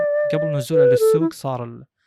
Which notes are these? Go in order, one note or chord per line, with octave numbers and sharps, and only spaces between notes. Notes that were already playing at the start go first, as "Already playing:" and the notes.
Already playing: D5
B4
A4
E4